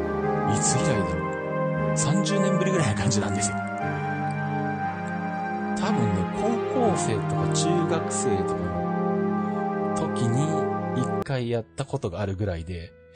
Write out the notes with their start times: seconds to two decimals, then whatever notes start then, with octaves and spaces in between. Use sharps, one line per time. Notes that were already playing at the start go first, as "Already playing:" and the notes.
Already playing: D#2 D3 F3 G#3 G4
0.22 G#4
0.74 F2 D#3 G3 C5
1.76 D#2 D#3 G#3 C5
2.27 D5
2.78 G#2 G3
3.29 F5
3.80 G2 D3 G#3 G5
4.81 G2 F3 G#3
5.32 G5
5.83 G#2 F3 G#3 G#4
6.34 G4
6.85 G2 D#3 G3 F4
7.36 G4
7.87 G#2 F3 G#3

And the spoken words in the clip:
いつ以来だろう。30年ぶりぐらいな感じなんですよ。多分ね、高校生とか中学生とかの時に一回やったことがあるぐらいで、